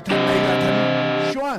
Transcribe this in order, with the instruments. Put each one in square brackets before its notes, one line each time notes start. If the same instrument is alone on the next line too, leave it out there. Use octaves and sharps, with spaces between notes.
[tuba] C3 [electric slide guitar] D4 G4 D#5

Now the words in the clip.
thành này là thành xoa.